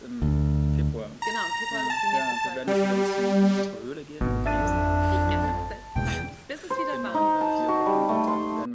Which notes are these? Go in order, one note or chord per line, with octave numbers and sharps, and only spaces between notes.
D2
A#5
A5
G3
G#1 B2
F2 D4 E5 A6 D#7
A5
E2 B2 G#3 G5
C5
D#4
A5
F#4
G3
A3
C6